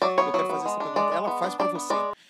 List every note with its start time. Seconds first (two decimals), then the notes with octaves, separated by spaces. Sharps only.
0.02 F#3 D5
0.18 B3 C#5
0.34 F#3
0.49 B3
0.66 G#3
0.80 D4
0.96 G#3 D5
1.12 G#3
1.28 B3
1.44 D4
1.60 D4 D5
1.75 B3
1.90 G#3 D5